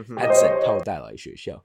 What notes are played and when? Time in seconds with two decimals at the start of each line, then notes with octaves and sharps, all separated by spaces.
0.17 G4
0.23 D#5
0.30 C5
0.36 C#5